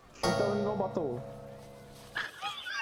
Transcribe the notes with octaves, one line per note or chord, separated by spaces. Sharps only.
C#2 A2 A#4 G5 C#6 D#6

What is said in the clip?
Então ele não bota